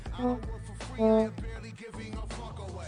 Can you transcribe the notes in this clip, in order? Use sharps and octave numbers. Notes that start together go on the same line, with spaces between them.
B3
A3